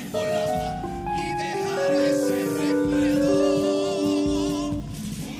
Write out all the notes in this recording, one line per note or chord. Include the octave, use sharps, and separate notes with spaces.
A4 D#5
F5
B3 F#5
G5
F4 G5
G#5
F4
G#5
G4 G5
C#5
D4
C5
G4 B4
A#4
D4
B4
D4 C5
C#5
G4
D5
G4 D5
D4